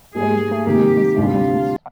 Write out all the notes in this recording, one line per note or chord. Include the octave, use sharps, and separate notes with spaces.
G#2 G3 A#3 D#4 G#4
C3 D#3 A#3 G4
D2 C3 G3 D4 F4